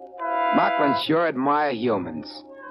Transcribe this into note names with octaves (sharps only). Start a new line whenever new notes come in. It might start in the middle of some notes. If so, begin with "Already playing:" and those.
E4 B4 F5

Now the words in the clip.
Mocklin sure admire humans.